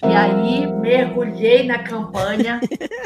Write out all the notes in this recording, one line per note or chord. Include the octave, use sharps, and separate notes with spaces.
F3 G3 C4 A#4 E5 F#5